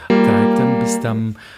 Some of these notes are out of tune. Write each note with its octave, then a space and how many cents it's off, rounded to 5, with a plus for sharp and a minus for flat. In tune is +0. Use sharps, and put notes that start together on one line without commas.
G3 +0 A#3 -5 F4 +0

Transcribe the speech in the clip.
trajektem bys tam